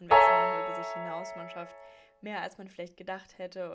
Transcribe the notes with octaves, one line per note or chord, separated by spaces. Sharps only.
A4 C#5 E5 G#5 A#5